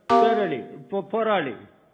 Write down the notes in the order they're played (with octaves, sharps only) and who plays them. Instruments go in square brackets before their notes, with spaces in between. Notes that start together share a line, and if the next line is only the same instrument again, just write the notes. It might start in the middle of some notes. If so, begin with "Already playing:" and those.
[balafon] B3 G4 A#4 F5 A#5 D6